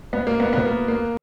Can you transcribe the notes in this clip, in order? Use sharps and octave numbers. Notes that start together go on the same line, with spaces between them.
B3
A#3
B3
B3
A#3
A#3